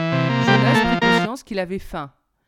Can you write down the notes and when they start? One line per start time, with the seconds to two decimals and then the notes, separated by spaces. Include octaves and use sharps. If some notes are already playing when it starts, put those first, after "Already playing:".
Already playing: E3
0.12 C3
0.30 A#3
0.47 C3 G3 G4
0.66 A#3
0.74 A3 A4
0.84 F3
1.02 F3 A#3 A#4